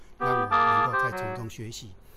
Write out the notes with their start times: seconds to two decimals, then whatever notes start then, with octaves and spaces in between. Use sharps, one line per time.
0.20 B3 G4
0.51 A#3 G#4 A5 D6
0.93 G4 C5
1.12 F#3